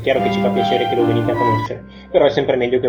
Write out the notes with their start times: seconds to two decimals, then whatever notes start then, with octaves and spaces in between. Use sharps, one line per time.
0.16 G3 F5
0.54 F5 G5
0.97 D4 F4
1.35 B5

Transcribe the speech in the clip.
chiaro che ci fa piacere che lo venite a conoscere, però è sempre meglio che